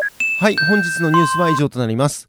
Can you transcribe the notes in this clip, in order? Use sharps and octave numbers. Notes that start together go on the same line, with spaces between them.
E7
G6
C6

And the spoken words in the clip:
はい、本日のニュースは以上となります。